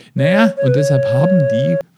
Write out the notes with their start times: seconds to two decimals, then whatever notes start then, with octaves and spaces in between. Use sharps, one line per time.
0.19 C#5
0.57 C#5
0.67 B4
0.77 C#5